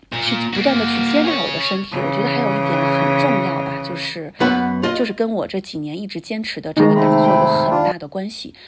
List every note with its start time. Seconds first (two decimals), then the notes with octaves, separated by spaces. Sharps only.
0.13 A#2
0.53 A#3 F#4
1.25 G#4 C#5
1.91 C#3 E3
4.40 F#2 B3 B4 E5 F#5 B5
4.83 F4 D#5
6.77 D#3 G#3 D#4 F5 A#6
6.95 C3 A3 C4 B5
7.24 G5 G#5 B5
7.71 D4 F4